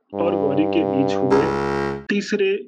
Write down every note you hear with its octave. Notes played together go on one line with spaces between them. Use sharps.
G2
C#2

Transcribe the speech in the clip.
और गौरी के बीच हुए तीसरे